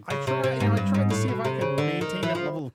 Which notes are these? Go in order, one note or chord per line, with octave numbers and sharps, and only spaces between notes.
C#3
C3
C3
G#2
G2
G#2
A2
B2
C3
C#3
D3
D#3
E3
F3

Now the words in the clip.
I try, you know, I tried to see if I could maintain that level of